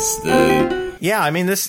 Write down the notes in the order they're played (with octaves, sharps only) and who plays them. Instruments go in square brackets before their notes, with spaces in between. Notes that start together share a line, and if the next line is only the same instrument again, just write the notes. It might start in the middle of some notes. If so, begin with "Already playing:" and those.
Already playing: [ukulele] A4
[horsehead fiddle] C4 [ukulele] F#4
[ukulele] F4
G4
F4
F#4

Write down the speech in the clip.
The yeah, I mean this.